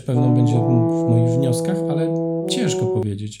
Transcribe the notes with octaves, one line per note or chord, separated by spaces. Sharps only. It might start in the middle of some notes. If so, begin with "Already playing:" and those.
D3
E3
F#3